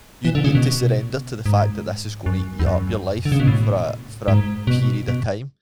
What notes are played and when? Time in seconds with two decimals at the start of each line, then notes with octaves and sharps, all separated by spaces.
0.25 E3
0.35 D3
0.44 C#3
0.55 B2
1.46 G#2
2.26 F#2
2.59 E2
2.66 F#2
3.25 D3
3.32 C#3
3.40 B2
3.47 A2
4.28 G#2
4.67 B2
5.08 B2